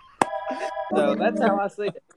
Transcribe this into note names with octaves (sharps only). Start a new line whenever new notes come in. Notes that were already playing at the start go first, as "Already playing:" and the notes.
D#5 E5 G5 B5 G#6
G3 A3 D#4 D5 D#5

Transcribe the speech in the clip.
So that's how I see it.